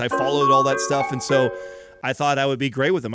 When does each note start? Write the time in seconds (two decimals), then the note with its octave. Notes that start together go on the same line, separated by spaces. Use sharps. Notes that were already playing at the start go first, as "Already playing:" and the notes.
0.11 C#4 F4 A#4 C#5 C6
0.41 C#6
0.71 F#4 A4 C#5
0.93 G#5
1.00 G5
1.29 F#4 A#4 C#5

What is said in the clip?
I followed all that stuff, and so I thought I would be great with them.